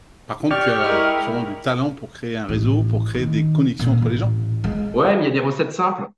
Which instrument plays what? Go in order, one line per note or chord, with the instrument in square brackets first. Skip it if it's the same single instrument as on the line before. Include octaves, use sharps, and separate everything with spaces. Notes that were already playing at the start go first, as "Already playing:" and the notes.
[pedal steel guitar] G4 [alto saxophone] D5 [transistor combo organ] C#6 F6
[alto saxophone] G#3 [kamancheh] E4 A#4
[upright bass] A1
D#3
A#2
A1
G#3